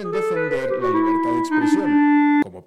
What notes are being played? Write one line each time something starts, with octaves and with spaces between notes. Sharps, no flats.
G#4
A4
B4
B4
C5
G4
F#4
E4
D#4
D4
D4